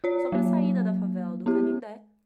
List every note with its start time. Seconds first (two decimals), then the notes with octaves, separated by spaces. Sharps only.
0.04 F4 C#5
0.32 F#3 A#3
1.46 B3 E4 G4